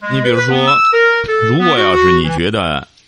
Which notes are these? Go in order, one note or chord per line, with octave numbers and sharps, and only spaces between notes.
G#3
B4
B4
B3
E6
A#4
A4
B3
F#4
F#4
E3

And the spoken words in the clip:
你比如说，如果要是你觉得